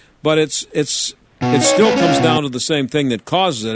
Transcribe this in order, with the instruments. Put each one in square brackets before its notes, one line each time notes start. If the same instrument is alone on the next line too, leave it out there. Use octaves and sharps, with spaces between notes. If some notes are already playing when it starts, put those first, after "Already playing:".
[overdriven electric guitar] B2
D#4 C#5
A3 B4
C#4 F4
B2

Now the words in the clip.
But it's it's it still comes down to the same thing that causes it.